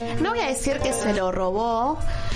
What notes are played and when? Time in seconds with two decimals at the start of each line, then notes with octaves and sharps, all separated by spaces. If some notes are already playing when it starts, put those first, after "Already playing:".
Already playing: A#3
0.71 D4
0.81 C4
0.91 A#3
1.01 G#3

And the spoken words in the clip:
no voy a decir que se lo robó,